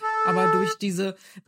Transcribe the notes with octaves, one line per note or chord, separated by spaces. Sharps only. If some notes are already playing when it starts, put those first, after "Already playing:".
A4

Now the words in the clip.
aber durch diese,